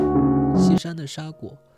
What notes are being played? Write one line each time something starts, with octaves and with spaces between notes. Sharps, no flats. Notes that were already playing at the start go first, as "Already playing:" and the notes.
Already playing: D2 F#4
C#3
F#3